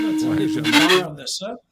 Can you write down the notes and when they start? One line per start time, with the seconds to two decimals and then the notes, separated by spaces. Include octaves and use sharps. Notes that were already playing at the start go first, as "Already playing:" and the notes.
Already playing: D#4
0.64 D#4
0.72 D4
0.80 D#4
0.89 F#4